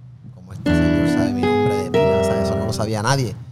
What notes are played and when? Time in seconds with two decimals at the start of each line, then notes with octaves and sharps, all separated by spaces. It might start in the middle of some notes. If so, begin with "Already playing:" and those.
0.66 E2 D4 E4
1.06 B3
1.43 G#4
1.94 F2 G3 A#4 E5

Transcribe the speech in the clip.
como este señor sabe mi nombre de pila, ¿sabes? Eso no lo sabía nadie.